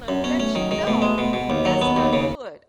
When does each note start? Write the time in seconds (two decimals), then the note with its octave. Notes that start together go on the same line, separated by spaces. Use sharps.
0.08 F#2 C#4
0.24 B3 C#4
0.39 A3 C#4
0.55 D#3 F#3
0.71 D#3 G#3
0.87 B2 A3
1.02 G#3
1.18 B2 A3
1.33 B2 G#3
1.50 D#2 D#3
1.65 D#3 F#3
1.81 B3
1.96 D#2
2.13 C#3